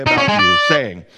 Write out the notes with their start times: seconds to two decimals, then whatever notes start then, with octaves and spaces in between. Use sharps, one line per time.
0.07 D#4
0.17 C#4
0.28 G#3
0.39 D5